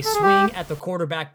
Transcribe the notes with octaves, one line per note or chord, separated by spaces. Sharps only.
A4
G#4
G4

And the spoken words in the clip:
swing at the quarterback